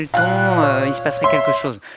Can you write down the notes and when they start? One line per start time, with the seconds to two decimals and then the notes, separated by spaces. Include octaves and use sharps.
0.14 A#2 F5 F#6
0.63 C#5
1.24 E5 C6